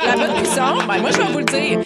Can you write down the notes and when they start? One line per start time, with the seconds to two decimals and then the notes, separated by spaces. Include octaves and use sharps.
0.05 G3 A#3
0.24 G3
0.35 F3 A3
0.94 F3 A3
1.09 E3 G3
1.53 F3 A3
1.69 F3 A3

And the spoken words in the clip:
La bonne cuisson, ben moi, je vais vous le dire.